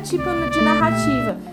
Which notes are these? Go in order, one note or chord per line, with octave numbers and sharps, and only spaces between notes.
C2 D5
C2
D5
A3
A#2 E5
C2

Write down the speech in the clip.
tipo de narrativa.